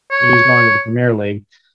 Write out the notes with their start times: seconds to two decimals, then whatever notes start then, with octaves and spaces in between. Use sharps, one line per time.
0.11 C#5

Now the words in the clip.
he's going to the Premier League.